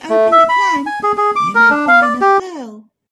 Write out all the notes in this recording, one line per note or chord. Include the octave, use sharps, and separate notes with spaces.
A3
E5
B5
G#5
G#4
G#4
D6
A#4
D4
F5
D5
G4